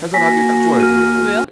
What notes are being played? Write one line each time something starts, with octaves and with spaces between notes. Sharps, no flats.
A#3 F#4 G#5 A#6 B6
F6 D#7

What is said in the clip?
해설하기 딱 좋아요, 지금. 왜요?